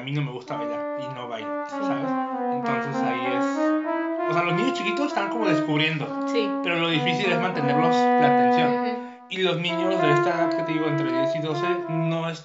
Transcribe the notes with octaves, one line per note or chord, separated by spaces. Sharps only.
D4
D4
C#4
C4
B3
A#3
C4
C#4
D#4
E4
F4
F4
F4
E4
D#4
C#4
B3
A#3
B3
E4
F4
E4
E4
F4
E4